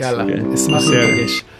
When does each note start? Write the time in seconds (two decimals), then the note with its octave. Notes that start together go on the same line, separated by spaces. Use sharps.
0.15 G2
0.39 C2
0.69 F7
0.87 D#6
1.02 C7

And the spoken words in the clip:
יאללה, כן. אשמח. להיפגש.